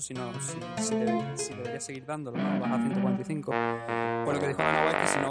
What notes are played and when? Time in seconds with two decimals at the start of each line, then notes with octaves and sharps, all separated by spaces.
0.15 F#3
0.34 C#3
0.48 E3
0.61 F3
0.77 A3
0.91 A3
1.07 F4
1.19 C#3
1.39 G#4
1.51 G#2
1.65 A#3
2.35 F2 B2 D3 F3 G3 E5
2.64 A#3 G#5
2.91 F#3 G3
3.50 A#2
3.88 A#2
4.27 F#2
4.59 D#2
4.93 G1